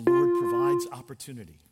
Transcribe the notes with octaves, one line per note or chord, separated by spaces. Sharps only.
F4